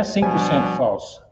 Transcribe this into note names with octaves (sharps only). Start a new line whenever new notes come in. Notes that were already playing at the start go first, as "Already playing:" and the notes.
B2 F3 G3 D4 G#5